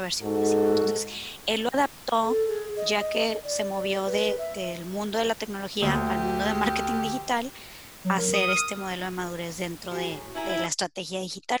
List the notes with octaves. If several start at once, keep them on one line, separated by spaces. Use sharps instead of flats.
G#2 F#4 A4
A4
G#4
D#5
D5
B4
E5
D2 G4
F#3
A#4
D#6
F6
F#3 G#4
A2
G2 E4 G#5 A#5
E4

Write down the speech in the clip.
versión y así. Entonces él lo adaptó ya que se movió de, del mundo de la tecnología al mundo de marketing digital a hacer este modelo de madurez dentro de, de la estrategia digital.